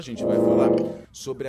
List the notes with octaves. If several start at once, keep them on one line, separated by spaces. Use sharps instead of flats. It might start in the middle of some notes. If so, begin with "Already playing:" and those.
G2 A#2 E3 G#3 C4 D5